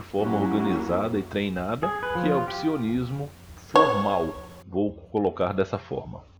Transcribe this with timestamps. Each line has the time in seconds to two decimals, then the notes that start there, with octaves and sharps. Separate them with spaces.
0.18 F#3 A#3 C#4 E4 F#4 G4
1.83 G#4
2.03 B4
2.15 F3
2.32 F4
2.48 G4
3.76 C#5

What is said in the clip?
forma organizada e treinada, que é o psionismo formal, vou colocar dessa forma.